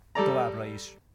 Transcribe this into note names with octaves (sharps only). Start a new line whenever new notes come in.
G3 A4 D5 A#5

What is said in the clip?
továbbra is,